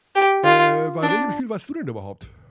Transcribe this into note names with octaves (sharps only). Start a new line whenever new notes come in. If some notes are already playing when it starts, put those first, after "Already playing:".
G4
F4
D4